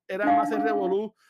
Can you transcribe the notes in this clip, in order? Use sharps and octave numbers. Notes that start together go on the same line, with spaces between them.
D4 D#4 F5
C#4 G#4